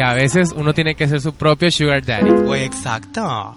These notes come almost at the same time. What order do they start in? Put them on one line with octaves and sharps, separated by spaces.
B3 G#3 B4 F4